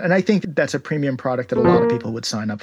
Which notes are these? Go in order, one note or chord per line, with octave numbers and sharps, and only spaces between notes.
A3
F3
A#3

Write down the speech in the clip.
And I think that's a premium product that a lot of people would sign up